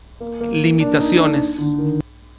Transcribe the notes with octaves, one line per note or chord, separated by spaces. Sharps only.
A#3
A#3
D4
D#4
D4
D3
D#3